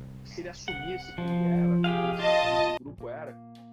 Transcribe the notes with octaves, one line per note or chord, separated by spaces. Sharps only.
F#5
F3
G4 G#4 F5
F4 D#5 A5